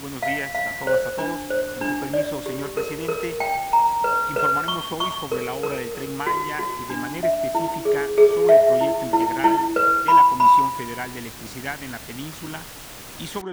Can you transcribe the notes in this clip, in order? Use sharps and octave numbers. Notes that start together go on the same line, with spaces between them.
F5
F5
C5
D4
C5
D4
D5
G4
A#4
A#4
G5
A#5
B4
B4
C#6
C#6
A#4
A#4
A#4
F#4
F#4
D4
E5
E4
G#4
G#4
E5
E4
E4
E4
B4
B5
B5